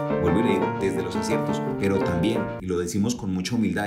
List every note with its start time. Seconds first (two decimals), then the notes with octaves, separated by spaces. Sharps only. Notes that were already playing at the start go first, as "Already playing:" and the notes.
Already playing: D3 A#4 D5
0.10 A3 A4 C5
0.27 A2 A4 C5
0.45 F#3 A3
0.62 A#2 A#4
0.79 G3
0.97 A2
1.15 A3
1.31 D3 A#4 D5
1.49 A3
1.66 C3
1.83 G3
1.95 A#4
2.01 A#2 A4 C5
2.18 G3
2.35 A#2 A#4 D5